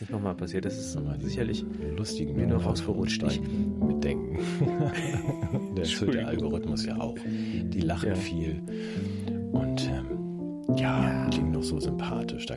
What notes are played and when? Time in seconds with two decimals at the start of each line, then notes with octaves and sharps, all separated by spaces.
0.09 C4
0.37 E3
0.66 C4
0.94 D3
1.24 G3
1.51 D2
1.80 A4
2.08 A3
2.38 F2
2.66 E3
2.95 A2
3.24 G3
3.52 E1
3.81 D2
4.09 G4
4.38 F3
4.67 F4
4.95 E3
5.24 E4
5.53 G3
5.81 A#3
6.10 A#2
6.38 A3
6.67 A2
6.96 A#3
7.25 A2
7.53 F2
7.82 E3
8.11 E4
8.38 F3
8.68 A3
8.96 G2
9.25 A#3
9.54 C3
9.82 E4
10.10 F3
10.39 D4
10.69 C3
10.97 G3
11.26 E2
11.54 G4
11.82 F3
12.11 A#3